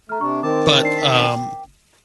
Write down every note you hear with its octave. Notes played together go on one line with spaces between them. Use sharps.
A3 A#5 F6
C3 D4 C#6
D#3 C4 A5 D6
D4 D5 C7
B6
G5 D6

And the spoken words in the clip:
but um,